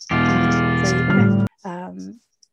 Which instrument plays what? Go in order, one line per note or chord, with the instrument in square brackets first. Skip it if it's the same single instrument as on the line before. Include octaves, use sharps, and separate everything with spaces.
[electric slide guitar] E2 B2 [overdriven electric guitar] F4 G4
[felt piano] G1 F6 [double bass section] A2 G3